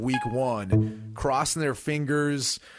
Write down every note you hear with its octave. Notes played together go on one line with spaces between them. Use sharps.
G#5
A2